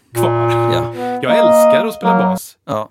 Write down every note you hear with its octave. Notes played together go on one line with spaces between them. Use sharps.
A#2
B3
A#3 D#5
F#3 A#3